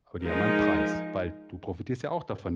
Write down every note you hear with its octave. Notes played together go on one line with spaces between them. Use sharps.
F3 G#3 D#4 A#4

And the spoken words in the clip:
Aber die haben einen Preis, weil du profitierst ja auch davon.